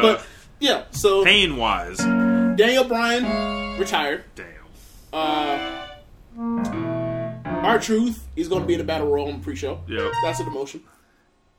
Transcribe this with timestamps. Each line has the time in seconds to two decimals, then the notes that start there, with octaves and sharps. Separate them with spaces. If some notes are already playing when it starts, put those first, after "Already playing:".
1.33 G#1
1.99 F#3 A#3 C#4
3.23 G1 G#3 C#5 E5 F5
5.20 C4 E4 D5 F#5
6.31 A#3
6.57 G#1
6.72 B2 E3 A3
7.45 D2 F3 D#4
8.10 C2
8.54 B1 F2 D3
9.97 A#4 G6
10.12 B2 A#5